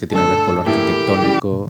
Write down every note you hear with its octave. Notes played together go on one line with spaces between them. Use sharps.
G2 D3 A3 A4
A2 E3 A#3 E4 G4
C#3 E3 G3